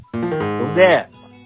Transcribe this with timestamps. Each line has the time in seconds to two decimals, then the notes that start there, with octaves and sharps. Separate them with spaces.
0.14 A#2
0.23 F3
0.31 D#3
0.40 G#2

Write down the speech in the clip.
そんで、